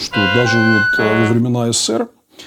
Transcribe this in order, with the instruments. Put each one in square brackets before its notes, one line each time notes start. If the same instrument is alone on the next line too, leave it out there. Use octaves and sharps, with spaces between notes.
[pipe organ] B4 C5 F5
[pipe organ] C5 [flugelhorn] G5 [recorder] F#6
[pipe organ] F#3 [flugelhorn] G#3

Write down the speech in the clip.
Что даже вот э, во времена СССР